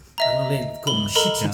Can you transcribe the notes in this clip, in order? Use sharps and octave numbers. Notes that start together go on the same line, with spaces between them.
D#5 E5 A#5
B5 G7
A4 A#4 D#5 A#5 B5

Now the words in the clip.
Adrenalinet kommer. Mm. Shit, shit, Ja.